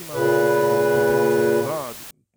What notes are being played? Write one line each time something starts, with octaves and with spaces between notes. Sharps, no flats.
A#2 C#3 B4